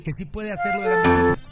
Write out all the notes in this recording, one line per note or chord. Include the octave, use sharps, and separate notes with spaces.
F5
A4
F2